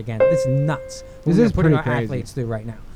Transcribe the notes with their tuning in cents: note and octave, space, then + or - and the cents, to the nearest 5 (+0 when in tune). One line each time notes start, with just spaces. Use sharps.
C5 +10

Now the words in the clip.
against. This is nuts. Mm. This we're is putting our crazy. athletes through right now.